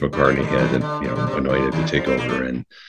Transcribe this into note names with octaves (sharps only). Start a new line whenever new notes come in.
G2 G3
F2 F3
D3
D#3
D3
D#2 D#3
D3
C3
D3
C3
D3
D#2 D#3
F2 F3
C3 C4
A#2 A#3
A2 A3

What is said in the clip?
McCartney had, and you know, anointed to take over and